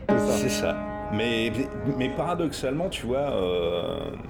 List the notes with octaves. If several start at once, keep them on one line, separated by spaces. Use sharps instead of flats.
G#3 D4